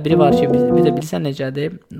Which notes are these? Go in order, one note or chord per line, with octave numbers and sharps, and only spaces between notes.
F3
B3
B3
F3